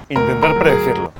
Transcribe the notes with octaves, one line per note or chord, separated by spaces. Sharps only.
D2 A#4
A#4
F#3
G#4